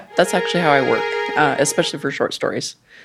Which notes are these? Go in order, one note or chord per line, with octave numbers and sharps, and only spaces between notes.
G#4 A#4